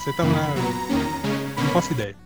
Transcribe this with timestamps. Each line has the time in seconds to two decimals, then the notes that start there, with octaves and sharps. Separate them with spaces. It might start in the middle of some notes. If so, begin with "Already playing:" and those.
Already playing: B5
0.22 F#2 C#3 E3 A#3
0.56 A#2 F#3 B3 A#5
0.89 E2 D#3 A#3 C#4
1.23 C#3 G#3 C#4
1.57 B2 A#3 C#4 B5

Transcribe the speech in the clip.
Você tava na. Não faço ideia.